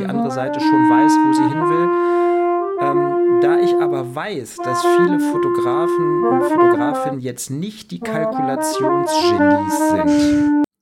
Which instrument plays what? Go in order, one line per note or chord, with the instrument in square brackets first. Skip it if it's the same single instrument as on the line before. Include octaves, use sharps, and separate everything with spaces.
[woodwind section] A#3
C4
D4
D#4
D4
D#4
F4
G4
F4
F4
F4
F4
D4
F4
A#3
C4
D4
D#4
F4
D4
C4
A#3
A3
C4
D#4
G4
D#4
F4
D#4
F4
D4
D#4
D4
D#4
D#4
D4